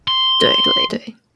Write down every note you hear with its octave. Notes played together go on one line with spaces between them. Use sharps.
C6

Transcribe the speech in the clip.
对对对，